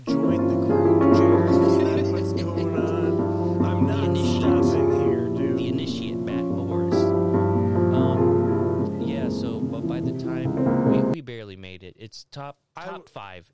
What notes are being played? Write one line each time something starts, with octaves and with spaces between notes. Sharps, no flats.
E3 A#3 C#4
G2 C4 E4
C#4 F4
E3
G2 F4 G#4
E4 G4
E3
C#4 F4
G2 F4 G#4
F3 E4 G4
C#4 F4
G2
E4 G4
F3 C#4 F4
G2
F3
G2
F3 E4 G4
F4 G#4
G2
E4 G4
F3
E4 G4
G2
F3
G2
C#3
F3
E2
E2 C#4 F4
E4 G4
C#3
F4 G#4
F3
F4 G#4
A#2 E4 G4
F3
C#4 F4
C2
C2
A#2
F3
F3 C#4 F4
G2
F3
G2 E4 G4
F3
G2
A#2
F3
C2
C2 F4 G#4
F4 G#4
A#2
E4 G4
F3 A#3
C#3 G#3
E3 A#3
F2 G#3
F2
C#3
E3
C3
E3
C#2
C4
C#2 A#3
C3 G#3 C4